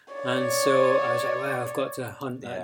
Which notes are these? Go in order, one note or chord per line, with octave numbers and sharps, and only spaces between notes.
C#5 D5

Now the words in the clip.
And so I was like, wow, I've got to hunt that Yeah.